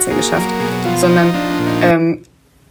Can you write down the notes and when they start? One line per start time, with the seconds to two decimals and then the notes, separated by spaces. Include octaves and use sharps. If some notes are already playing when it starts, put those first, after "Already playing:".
Already playing: F#4
0.11 A#3 G#4
0.35 F#3 A#4
0.60 B2 G#4
0.85 F3 F4
1.09 D#4
1.34 F3 D4
1.51 D4
1.59 A#2
1.67 D#4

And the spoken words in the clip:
es ja geschafft, sondern ähm,